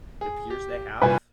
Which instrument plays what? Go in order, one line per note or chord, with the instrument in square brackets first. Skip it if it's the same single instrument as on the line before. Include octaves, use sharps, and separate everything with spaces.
[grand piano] G#4
G4
[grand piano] C2 G2 A#2 [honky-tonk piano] B4 G#5